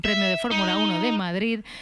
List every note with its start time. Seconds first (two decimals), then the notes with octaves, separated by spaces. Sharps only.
0.05 E5
0.51 D#4